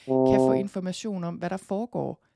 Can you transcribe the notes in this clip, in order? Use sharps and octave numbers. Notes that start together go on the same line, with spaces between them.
C3